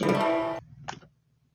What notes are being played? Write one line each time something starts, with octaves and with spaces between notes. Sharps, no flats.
E3
G3
A3
E3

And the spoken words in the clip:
you.